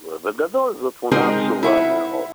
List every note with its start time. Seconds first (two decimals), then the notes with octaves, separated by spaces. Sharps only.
1.11 G#3 C4 D#4 G#4 A#4 C5
1.63 E4 E5 F#5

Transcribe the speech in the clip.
בגדול זו תמונה עצובה מאוד.